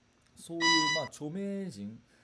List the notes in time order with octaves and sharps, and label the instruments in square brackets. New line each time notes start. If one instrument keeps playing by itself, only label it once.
[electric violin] B5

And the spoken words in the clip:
そういうま著名人